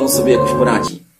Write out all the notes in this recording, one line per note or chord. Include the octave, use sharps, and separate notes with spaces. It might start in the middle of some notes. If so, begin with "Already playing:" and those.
Already playing: D3 C#5
D2
D2 C5
D3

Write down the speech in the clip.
on sobie jakoś poradzi.